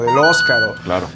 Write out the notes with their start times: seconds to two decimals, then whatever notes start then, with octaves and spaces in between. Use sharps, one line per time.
0.07 A#5
0.15 D#6
0.23 F#6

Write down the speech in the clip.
del Oscar o Claro.